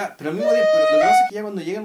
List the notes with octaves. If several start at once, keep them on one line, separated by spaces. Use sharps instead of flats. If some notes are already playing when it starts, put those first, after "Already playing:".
D5
D#5
F#5